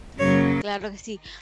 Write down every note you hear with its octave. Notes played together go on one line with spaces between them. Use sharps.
F#2 C#3 F#3 A#3 C#5